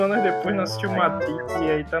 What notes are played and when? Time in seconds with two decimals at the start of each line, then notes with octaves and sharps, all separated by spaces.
0.15 A2 F#5
0.41 E3 G3
0.68 A2
0.94 E3 G3
1.20 B2 C5
1.47 F#3 A3 E5
1.55 F#5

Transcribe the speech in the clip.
anos depois não assistiu Matrix e aí tá